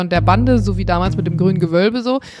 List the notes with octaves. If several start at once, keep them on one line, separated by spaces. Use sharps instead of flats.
G#1
A#2 D#3